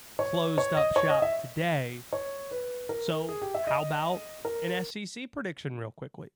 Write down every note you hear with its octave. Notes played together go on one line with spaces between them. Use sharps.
C#5
C#5
D#5
C#5
D#5
E5
C#5
B4
A#4
G#4
G4
E5
D#5
A#4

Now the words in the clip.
closed up shop today. So, how about an SEC prediction, real quickly?